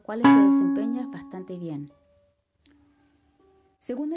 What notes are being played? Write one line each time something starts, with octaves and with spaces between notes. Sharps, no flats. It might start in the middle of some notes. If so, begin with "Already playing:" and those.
C#4 B5